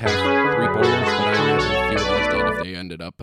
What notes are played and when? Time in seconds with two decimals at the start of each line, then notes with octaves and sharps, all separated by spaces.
0.05 F#2 G#4 B4
0.25 C#4
0.44 D3
0.63 F#2
0.81 F#2 F#4 A4
1.01 G#3
1.07 G#4 B4
1.19 G#3
1.32 F#4 A4
1.38 D3
1.57 B1 A4 C#5
1.76 B1
1.95 B1 B4 D5
2.15 A3
2.34 B1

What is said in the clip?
half three pointers, but I imagine a few of those did if they ended up